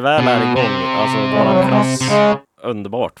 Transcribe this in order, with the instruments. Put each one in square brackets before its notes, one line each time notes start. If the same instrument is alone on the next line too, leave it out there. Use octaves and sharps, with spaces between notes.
[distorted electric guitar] B2
C3
[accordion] G#3
G3
F#3
G3
G#3
[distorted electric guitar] C3
[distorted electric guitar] C#3 [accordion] G#3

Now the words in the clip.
väl är igång, alltså våran klass underbart